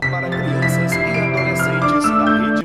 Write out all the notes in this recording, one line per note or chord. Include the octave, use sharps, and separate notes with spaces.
C3 B6
F3
A6
E4
B6
E4
E4 C7
F3 D7
C3 C7
C3 F6
D4 D6
A3 E6
A3 G6